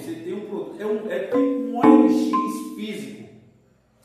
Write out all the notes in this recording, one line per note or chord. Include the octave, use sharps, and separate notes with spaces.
C#4 B4
B3 D4 D#4 A4
C6